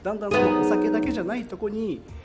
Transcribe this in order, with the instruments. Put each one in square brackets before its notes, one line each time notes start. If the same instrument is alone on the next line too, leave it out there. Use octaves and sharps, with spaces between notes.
[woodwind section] F#3 D#4 [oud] B3 G#4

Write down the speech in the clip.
だんだんそのお酒だけじゃないとこに